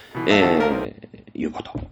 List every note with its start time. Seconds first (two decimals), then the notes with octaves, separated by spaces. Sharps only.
0.15 B2 E3
0.30 A#1 E5 A5
0.42 D#3 E4 F#4 G#4 A4
0.58 A3 A#3 A#4
0.70 C4 D#4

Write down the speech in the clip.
えー、いうこと。